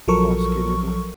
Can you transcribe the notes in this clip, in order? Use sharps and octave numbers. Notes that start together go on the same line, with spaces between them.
A#1 F3 F#3 A4 A#4 C#6